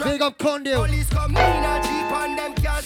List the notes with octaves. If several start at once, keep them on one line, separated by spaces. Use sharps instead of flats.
F3 G#3 F4 B4 D#5 F#5 A5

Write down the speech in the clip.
Big up Condell. Police come in a jeep and them can't.